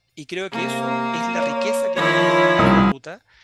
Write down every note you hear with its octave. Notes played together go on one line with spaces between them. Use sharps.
C3 A#3
C#5
D#3 F3 E4 C#5
C2 D#6